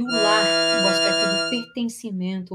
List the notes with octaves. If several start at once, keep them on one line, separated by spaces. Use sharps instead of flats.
E3 F6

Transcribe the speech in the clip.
o lar, o aspecto do pertencimento,